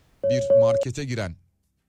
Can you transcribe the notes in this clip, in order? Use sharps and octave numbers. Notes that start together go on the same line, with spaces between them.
C#5
C#5